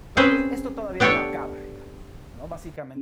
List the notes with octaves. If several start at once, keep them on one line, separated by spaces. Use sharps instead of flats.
C4 C#4 G#4 B4 C5
B3 D4 G4 A4 C#5